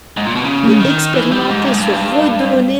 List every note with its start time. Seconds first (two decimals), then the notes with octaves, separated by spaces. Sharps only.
0.17 G#2
0.26 A#2
0.35 B2
0.44 C#3
0.70 C#3
0.80 D#3
1.15 E3
1.32 G3
1.49 G#2
1.66 G2
1.74 G#2
1.80 G2